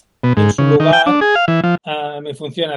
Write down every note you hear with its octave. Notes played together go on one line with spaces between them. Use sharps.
B2
G#2
C#3
D#3
G5
D4
G#4
F5
E3
F3